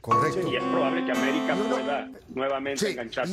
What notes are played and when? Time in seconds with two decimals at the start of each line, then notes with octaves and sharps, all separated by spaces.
0.11 C#2 C#6
0.59 F#3 C4
1.14 A3 B3 C5 D5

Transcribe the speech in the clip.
Correcto. Y es probable que América pueda nuevamente engancharse.